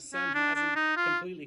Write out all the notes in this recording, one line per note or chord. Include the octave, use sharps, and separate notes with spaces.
C#4
D4
D4
D#4
F4